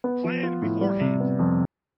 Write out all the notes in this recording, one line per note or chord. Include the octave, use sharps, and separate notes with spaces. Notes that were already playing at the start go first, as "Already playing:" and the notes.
B3
F3
F4
A2
G3
C3
B3
F2